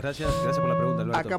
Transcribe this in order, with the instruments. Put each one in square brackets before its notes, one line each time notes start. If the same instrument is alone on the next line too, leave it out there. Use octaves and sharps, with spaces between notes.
[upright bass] D3 E3 [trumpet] C#5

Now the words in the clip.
gracias. Gracias por la pregunta, Alberto. Acá,